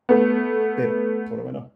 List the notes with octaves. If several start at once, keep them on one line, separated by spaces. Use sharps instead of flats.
A3 B3